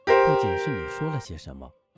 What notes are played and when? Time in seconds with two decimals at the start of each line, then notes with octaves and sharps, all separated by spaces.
0.07 G4 A#4 C5